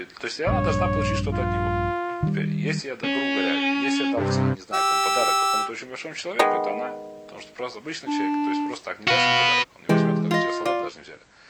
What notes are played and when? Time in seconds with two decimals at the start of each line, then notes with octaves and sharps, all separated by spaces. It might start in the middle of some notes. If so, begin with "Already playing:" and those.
0.47 A#1 G2 C#5
1.33 F4
2.23 D#3 G3
3.04 C#4
4.17 G2 C3
4.73 G4 E6
6.39 D#3 G#3 B3
8.07 D4
9.08 F#4 B4 F5
9.89 C3 E3 G#3 G4
10.31 F4 D#5
10.66 F4 D5